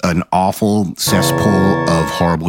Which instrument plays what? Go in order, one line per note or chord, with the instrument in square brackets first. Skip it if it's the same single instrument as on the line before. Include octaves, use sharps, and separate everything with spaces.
[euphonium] E2 [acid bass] C#3 [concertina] A#4 C#5 A5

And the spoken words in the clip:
an awful cesspool of horrible